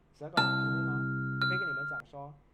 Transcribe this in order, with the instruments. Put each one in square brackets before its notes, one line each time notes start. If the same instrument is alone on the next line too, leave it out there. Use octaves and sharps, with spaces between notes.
[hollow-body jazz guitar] C2 A5 [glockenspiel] F6
[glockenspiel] F6